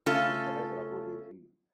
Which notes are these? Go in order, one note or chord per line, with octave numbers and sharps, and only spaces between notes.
C#3 A3 C#4 F4 A4